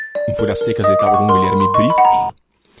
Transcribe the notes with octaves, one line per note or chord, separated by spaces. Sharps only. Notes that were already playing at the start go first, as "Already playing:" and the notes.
Already playing: A6
D5
A#4
A#4
D#5 D#6
D6
F#5
C#6
A#4 C6
B5
A#4
C6
D#5 C#6
B5
F#5
A#5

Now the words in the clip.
em Folhas Secas ele estava com o Guilherme Brito.